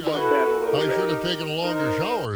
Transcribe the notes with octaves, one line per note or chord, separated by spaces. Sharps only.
E4 F#4 A4 B4
D#4 G4 A#4
D#4 A#4 C5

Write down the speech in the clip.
about that a little I bit. should have taken a longer shower.